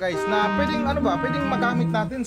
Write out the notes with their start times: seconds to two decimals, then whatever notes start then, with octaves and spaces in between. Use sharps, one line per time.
0.13 D#4 G4
0.28 G4
0.43 G3
0.57 E2
0.72 A#3
0.86 E2
1.01 C#4 D#4
1.15 D#3
1.29 D#3
1.44 G3
1.58 E4
1.73 E3